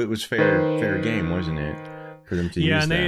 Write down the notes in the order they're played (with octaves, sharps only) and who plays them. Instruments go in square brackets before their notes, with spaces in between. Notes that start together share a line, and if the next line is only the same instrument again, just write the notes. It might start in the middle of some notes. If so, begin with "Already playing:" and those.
[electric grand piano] D#3 B4 C5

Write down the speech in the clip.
it was fair fair game, wasn't it? For them to yeah, use and they,